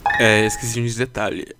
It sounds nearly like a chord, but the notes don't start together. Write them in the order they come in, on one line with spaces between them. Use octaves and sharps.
G#5 A6 A#6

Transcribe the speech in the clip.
É, esqueci de um detalhe.